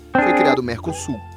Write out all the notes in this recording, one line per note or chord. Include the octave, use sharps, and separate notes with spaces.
C4 D4 G#4